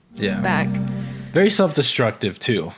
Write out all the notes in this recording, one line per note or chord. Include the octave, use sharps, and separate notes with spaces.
F1 F2 C3 G3 A#3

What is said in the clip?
Yeah. back. Very self-destructive too.